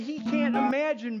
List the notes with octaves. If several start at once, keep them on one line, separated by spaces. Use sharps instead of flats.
A3
E3 A#3
G#3 C#4 F4 G#4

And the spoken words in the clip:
he can't imagine